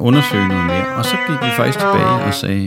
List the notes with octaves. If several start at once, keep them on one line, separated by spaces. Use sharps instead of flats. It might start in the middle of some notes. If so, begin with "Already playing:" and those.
B3
B3
B3
C4
B3
A#3
G#3
G#3
G3
F#3
C#3